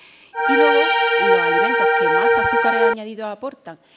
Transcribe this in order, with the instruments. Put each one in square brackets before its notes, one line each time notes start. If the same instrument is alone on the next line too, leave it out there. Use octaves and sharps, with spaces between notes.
[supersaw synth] A#4 G5